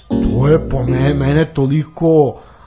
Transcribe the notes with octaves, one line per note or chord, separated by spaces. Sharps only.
B1 A#2 G3 A#3 C#4
C#2 C#3 F3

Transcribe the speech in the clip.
to je po me, mene toliko